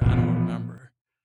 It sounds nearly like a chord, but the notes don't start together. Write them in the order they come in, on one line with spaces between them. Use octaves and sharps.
A#2 E3 F3 B3